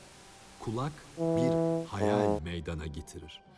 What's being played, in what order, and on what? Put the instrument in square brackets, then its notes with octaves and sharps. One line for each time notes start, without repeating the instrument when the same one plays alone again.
[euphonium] E3
G#2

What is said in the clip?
Kulak bir hayal meydana getirir.